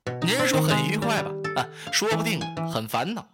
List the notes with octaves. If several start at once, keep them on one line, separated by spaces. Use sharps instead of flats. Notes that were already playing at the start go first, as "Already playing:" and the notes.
B2
D#4
C4
D#3
G#3
G3
G3
A4
F5
E3
G#5
E3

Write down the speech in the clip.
您说很愉快吧？说不定很烦恼。